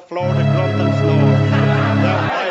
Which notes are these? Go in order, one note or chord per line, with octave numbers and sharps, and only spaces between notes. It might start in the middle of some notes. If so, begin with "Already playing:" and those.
G#2 C#3 E5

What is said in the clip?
floor to grunt and snore. Down by